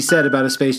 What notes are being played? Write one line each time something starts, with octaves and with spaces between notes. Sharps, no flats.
F#6